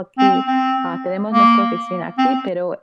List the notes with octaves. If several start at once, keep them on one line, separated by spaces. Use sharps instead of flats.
C4
C4
A#3
C4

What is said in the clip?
aquí Ah, tenemos nuestra oficina aquí, pero